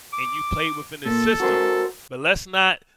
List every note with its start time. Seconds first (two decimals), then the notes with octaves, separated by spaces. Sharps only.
0.13 D6
1.06 A#2 A4
1.40 F#4 A#4 C5